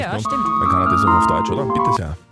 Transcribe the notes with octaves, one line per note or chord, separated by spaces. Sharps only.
A3 C#6 D#6
E4 C#6 D#6
C#4 D6 E6
A3 D#6 F6
E4 A#5 C6
A3
G4
A#3 C6
B5 C#6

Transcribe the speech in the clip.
Ja, uns, stimmt. Dann kann er das auch auf Deutsch, oder? Bitte sehr.